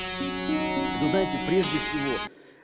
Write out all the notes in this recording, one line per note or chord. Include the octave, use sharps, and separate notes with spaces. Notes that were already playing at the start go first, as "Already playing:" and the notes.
Already playing: F#3
C#4
D#4
C#4
D#4
G#3